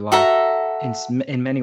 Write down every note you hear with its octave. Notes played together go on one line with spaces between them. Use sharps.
F#4 A4 E5 A#5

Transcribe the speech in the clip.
lie. In in many